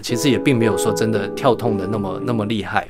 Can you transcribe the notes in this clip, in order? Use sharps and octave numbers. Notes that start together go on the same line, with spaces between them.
E4 G#4 B4
C#4
E4 G#4 B4
E3
A3 D4 G4
E3
A3 D4 G4
C#3
E3 A3 D4